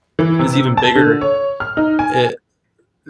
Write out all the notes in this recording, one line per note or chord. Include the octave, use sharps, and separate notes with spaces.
E3
C3
A5
D3
C#5
F6
D#4
G#5